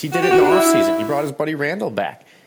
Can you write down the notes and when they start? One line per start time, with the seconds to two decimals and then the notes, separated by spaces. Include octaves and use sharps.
0.12 F#4
0.22 G4
0.31 F#4
0.41 D4
0.50 E4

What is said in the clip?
He did it in the offseason. He brought his buddy Randall back.